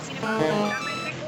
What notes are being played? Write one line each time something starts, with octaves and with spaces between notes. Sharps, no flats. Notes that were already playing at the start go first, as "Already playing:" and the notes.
A3
D#3
G#3
D6
E6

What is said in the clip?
Sin embargo, regularmente